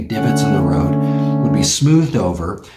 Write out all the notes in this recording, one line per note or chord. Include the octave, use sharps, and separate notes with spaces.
D3 A3 C#4 F#5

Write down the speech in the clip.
divots in the road would be smoothed over,